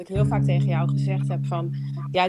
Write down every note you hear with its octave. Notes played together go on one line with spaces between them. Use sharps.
C#3 G#3